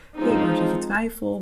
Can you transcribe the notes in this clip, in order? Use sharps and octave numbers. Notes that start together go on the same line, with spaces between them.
F3 G#3 C4 D#4